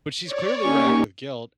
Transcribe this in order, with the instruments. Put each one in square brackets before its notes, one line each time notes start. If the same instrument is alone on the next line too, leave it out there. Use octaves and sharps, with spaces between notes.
[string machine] C#5 D5
[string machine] A#3 D#4 G4 [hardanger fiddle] C#4 C#6